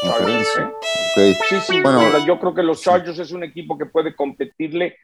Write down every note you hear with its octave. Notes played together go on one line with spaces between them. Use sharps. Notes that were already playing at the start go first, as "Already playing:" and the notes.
Already playing: D5
A4
E5
A4
F#4
E4 F#5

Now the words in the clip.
Chargers. ¿eh? Sí, sí, bueno, yo creo que los Chargers es un equipo que puede competirle,